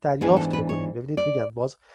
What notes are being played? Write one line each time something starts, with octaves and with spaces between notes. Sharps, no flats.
G#2 E3 B3 D4 G#4
A4
B4
C#5
D5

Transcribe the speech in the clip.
دریافت بکنیم. ببینید میگم باز